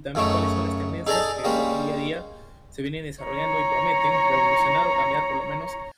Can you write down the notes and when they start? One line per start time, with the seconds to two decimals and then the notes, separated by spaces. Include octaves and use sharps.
0.15 F#2 C#3 A3 D#4 C#5
1.07 D#4 G#4 A4 D5 G#5 A#5
1.44 G3 G#3 A#3 C#4 G4
3.23 C#5 A#5